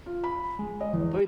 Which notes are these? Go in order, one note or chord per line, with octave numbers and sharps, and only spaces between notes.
F4
B5
G#3
D#5
E2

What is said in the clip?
Той